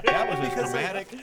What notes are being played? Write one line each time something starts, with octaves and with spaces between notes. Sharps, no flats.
F#4 G4 C#5